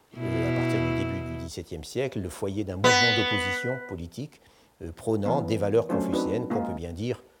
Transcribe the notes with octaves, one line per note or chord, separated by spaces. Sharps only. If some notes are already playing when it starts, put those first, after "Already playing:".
B2 E4
B3
E3 B3
F#3 A3 C#4 D4 F4 C5
C4 D4 D#4 F#4 B4
G#3 A#3 F4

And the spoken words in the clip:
euh, à partir du début du XVIIe siècle, le foyer d'un mouvement d'opposition politique euh, prônant des valeurs confucéennes qu'on peut bien dire